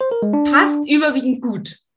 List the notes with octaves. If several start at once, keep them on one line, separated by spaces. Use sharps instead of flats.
C5
A#4
G#3
D4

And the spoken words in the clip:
Passt überwiegend gut.